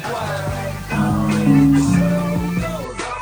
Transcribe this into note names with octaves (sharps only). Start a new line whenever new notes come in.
G1
D2 G#2
D3 C#4
A#2 F3